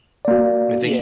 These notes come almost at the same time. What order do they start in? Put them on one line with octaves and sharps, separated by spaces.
D5 A#3 F#4